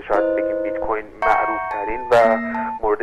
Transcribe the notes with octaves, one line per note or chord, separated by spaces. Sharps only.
E4 B4 C5 D#5
E5 F#5 A#5 C#6 G6 C#7
A5
A#3 E5 E6 A#6 C7
A5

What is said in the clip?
شاید بگیم بیت کوین معروف ترین و مورد